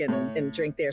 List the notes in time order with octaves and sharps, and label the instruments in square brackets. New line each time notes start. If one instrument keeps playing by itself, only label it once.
[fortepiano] A2 C#5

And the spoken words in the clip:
and, and drink there.